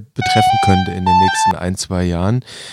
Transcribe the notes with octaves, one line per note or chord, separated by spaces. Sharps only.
F#5
G5
A5
G5
A5